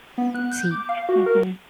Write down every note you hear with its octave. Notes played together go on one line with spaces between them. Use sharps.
B3
F#6
G6
D6
F5
F#4
A#4